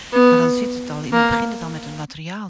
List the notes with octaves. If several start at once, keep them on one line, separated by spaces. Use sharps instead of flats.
B3
A#3